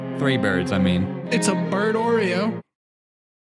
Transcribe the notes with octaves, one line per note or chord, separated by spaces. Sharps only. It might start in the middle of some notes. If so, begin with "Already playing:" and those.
Already playing: C3 F3 G#3
C4
C#3 F#3
C3 F3 G#3 D#4
A#4
A#2 F3 G#3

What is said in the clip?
three birds. I mean, It's a bird Oreo.